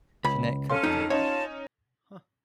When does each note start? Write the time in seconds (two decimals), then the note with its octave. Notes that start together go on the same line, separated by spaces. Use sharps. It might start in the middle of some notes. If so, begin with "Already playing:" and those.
0.24 C#2 B5
0.70 C#4 A4 F5 C6 F6
0.83 F2 D#4
1.10 C#4 D#4 F4 C#5 A5